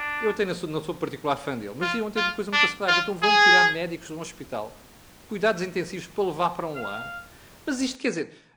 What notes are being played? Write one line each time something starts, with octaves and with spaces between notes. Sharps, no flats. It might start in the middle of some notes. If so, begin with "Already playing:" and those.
Already playing: D4
F4
F4
D4
F4
G#4
F5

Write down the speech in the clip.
eu até não sou, não sou particular fã dele, mas dizia ontem uma coisa muito acertada, então vão tirar médicos de um hospital, de cuidados intensivos para levar para um lar. Mas isto quer dizer,